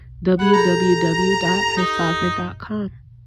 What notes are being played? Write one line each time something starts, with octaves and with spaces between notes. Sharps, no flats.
G#4 F#5 B5
G4 A4 A#5
D#4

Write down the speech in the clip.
www.hersovereign.com.